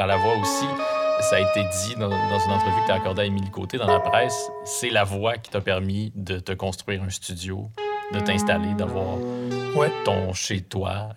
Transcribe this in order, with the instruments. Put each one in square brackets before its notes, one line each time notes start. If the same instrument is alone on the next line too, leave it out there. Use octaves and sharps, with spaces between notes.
[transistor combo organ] A4
C#4
D#5
A4
A3
[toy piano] G#4 E5 F5 B5
[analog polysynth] G#4
G#3
B2
G4
A4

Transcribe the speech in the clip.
à la voix aussi. Ça a été dit dans, dans une entrevue que tu as accordée à Émilie Côté dans la presse. C'est la voix qui t'a permis de te construire un studio, de t'installer, d'avoir Ouais. ton chez toi.